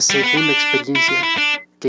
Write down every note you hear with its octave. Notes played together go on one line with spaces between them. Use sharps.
G3
B3
D4
E4
F4
E4
D4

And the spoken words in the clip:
segunda experiencia que